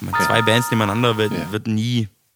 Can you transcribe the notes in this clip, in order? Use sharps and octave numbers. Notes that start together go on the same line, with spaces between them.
A#5 D#6 F6 A6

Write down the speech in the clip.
Man, Ja. Zwei Bands nebeneinander wird, Ja. wird nie